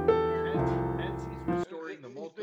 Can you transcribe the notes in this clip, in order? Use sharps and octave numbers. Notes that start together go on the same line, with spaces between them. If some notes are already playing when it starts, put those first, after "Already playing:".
Already playing: E2 D3 F3 G4
A4
C2 C3 F3
F3